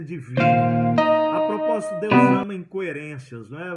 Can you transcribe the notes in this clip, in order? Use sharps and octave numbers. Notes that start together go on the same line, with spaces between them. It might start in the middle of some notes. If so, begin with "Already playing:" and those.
D#2 A#2 C5 F5
D#4 D#5
C3 G3 B3 B4